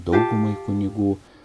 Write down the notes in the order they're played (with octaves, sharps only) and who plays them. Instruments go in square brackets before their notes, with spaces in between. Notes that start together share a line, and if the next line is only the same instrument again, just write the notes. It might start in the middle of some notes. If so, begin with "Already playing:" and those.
[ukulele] F4 G4 F5 A5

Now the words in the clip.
daugumai kunigų,